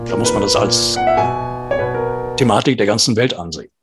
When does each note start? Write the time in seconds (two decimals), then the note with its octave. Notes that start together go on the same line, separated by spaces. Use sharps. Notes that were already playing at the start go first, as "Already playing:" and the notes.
Already playing: A#2
0.09 A#4
0.24 B4
0.55 A#2
0.96 F#5
1.07 E5
1.17 B2 G#5
1.71 C#5
1.79 B2 B4
1.94 A#4